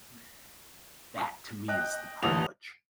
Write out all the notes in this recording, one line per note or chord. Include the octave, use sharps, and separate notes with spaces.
D#5 G5 F#6
A1 D#2 D3 E3 D#6 F7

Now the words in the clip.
Mm-hmm. That to me is the privilege.